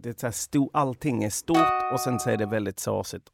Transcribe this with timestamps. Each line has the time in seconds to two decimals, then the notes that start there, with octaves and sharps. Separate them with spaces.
1.54 F#4 D#5 D#6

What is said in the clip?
Det är så här sto- allting är stort och sen så är det väldigt såsigt